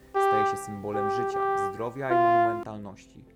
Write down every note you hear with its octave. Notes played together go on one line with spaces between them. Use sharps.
G4
G4
G4
F4